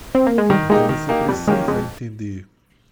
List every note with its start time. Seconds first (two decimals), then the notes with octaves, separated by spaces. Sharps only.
0.15 C4
0.27 A#3
0.38 G#3
0.50 D#3 G3
0.69 G#3 A#3 D#4 G4
0.89 D#3
1.09 A#3 D#4 G4
1.28 F2 G3
1.48 D#3 G#3 A#3 C#4 G4
1.68 F2 G#3